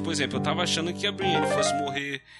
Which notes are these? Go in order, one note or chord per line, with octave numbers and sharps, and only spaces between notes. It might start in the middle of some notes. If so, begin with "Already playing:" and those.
Already playing: G2 D3 G3
G2 D3 G3
G2 D3 G3 G5
A#4
C5
D5
D#5
F5